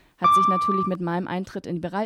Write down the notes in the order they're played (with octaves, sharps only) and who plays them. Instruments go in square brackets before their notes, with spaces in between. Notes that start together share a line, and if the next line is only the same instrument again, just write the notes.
[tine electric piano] D6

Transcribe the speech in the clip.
hat sich natürlich mit meinem Eintritt in die